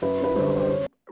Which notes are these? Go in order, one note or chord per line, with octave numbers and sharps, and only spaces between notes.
F#2 B4
B4
D3 G3 C5
C5
C#5